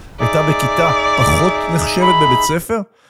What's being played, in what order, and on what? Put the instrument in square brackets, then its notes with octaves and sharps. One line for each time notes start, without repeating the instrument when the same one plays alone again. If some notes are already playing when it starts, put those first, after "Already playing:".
[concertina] D#4 G#4 E5 [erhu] D5
[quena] B5